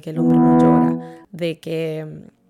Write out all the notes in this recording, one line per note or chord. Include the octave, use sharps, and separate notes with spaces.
E3 B3